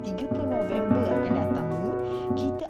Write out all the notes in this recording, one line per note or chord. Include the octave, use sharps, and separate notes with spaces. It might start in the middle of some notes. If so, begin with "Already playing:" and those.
Already playing: B2 A3 D#4
D#4
B2
D#4
A3
B2
B3
B2
B2
F#4
B3
F#4
B2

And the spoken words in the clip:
30 November akan datang ni kita